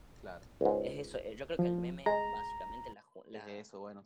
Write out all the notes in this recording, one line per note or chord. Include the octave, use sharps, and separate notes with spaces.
C#2 G#2
F3
G#3 A#5